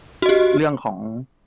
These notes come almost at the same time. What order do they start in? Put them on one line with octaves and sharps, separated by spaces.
F#4 D#5 G4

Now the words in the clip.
เรื่องของ